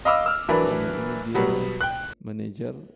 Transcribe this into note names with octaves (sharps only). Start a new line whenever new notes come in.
D#5 F5 B5 D6 E6
E6 F6
E3 F#3 D4 A#4 B4
B2 F#3 G3 B3
G5 F#6